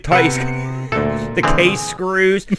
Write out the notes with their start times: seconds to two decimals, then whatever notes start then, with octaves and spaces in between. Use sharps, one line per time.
0.12 C3 B3 A4 B4 C#7
0.92 D2 A#2 A3 A4
1.43 D3 E3 C4 G#4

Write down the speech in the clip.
T- he's, the case screws.